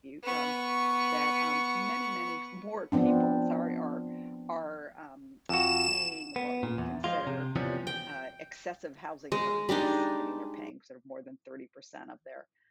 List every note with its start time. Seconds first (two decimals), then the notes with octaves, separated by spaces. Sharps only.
0.24 B3 C#6
2.92 F3 B3 C4 D4
5.49 F2 F#4 E7
6.36 B3
6.63 A#2
6.78 E2
7.04 F3 G#3 F4
7.27 C3
7.56 E2 C3 E3 F3 G3 C#4
7.87 G5
9.32 G#3
9.69 G3 G#3 D4 D#4